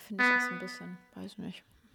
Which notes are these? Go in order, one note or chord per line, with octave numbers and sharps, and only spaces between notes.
B3